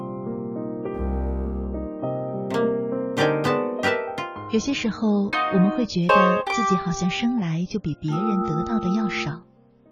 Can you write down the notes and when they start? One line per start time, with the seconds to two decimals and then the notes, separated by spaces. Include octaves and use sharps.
0.95 C2
2.50 C3 A#3
3.17 D3 G4 A#4 D5 G5 G#5
3.44 G#3 B3 F#4 A5
3.83 G4 A#4 B4 E5 A5
4.18 F4
5.33 D#4 F4 F#4 D#5
6.09 D#4 G#4 C5 C#5
6.47 G4 D6
8.08 A3 F4 A#4 G5 D#6 E6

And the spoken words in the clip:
有些时候，我们会觉得自己好像生来就比别人得到的要少；